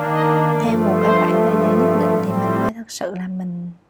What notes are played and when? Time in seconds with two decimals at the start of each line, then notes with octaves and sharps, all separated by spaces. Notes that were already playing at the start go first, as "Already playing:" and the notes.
Already playing: D#3 A#3 D4
0.10 D#5
0.51 G2 F3 A3 D5
0.92 C5
2.14 A2 G3 C4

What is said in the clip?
theo một cái khoảng thời gian nhất định thì mình mới thật sự là mình